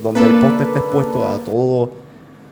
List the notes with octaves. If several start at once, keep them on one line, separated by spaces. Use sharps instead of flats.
A#3 D4 A4 B4